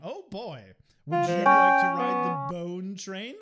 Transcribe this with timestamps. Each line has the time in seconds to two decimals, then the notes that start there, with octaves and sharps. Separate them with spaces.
1.12 F4
1.27 F3
1.46 C#4 G5
1.99 B3